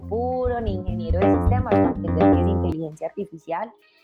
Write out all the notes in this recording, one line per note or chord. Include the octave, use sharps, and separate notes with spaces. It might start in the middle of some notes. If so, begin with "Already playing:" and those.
Already playing: F2
F2
F2
G2
A2
F2
G2
F2
G2
F2
G2
F2
G2
F2
G2
F2